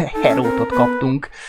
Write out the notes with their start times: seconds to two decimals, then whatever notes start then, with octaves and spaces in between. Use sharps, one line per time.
0.14 D#4 A4
0.24 C4
0.28 C#4
0.43 C4 A#4
0.71 B3 B4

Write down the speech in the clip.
herótot kaptunk,